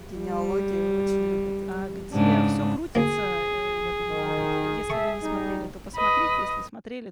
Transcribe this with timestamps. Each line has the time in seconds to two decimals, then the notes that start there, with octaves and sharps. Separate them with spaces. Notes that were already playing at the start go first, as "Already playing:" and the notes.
0.18 G3
2.13 G#2 C#3 D4
2.95 D2 A#3 G#4
4.10 D#3
4.90 A4 E5 C#6
5.23 G3 D#4
5.96 B4 D#5